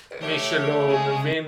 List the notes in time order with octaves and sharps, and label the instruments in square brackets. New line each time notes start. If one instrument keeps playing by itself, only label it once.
[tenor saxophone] A3 [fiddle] G4 C#5
[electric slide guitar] C#3 [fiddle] G#3 [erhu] G#5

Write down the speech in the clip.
מי שלא מבין,